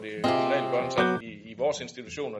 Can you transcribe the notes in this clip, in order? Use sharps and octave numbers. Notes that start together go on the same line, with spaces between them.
C3 C4 F4 G#4 D#5
F#3 B3 D6 F#6 G6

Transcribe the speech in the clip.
det kommunale børnetal i, i vores institutioner.